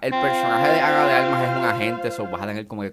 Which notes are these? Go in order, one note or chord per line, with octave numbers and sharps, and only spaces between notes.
C4 F4 C5 F5